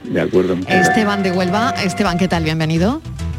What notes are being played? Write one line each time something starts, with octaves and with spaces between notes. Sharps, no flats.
G2 F#3 G4 F5 F#5 A6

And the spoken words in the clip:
acuerdo. Esteban de Huelva. Esteban, ¿qué tal? Bienvenido.